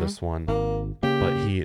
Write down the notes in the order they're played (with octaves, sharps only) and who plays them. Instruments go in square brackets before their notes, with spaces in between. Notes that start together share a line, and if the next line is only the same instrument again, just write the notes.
[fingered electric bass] G#1 [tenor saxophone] A#3
[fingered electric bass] C#3 A#3 [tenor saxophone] G4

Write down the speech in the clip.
this one, but he